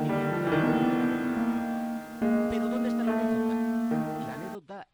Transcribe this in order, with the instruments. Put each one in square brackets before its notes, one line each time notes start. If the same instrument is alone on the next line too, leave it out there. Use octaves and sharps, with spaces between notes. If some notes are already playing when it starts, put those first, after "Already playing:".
Already playing: [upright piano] D3 D#3 [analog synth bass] A#3
[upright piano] G3
F3
E3
D#3
[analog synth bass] B3
A#3
B3
A#3
[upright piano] G#3 [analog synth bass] A#3
[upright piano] A3
D#3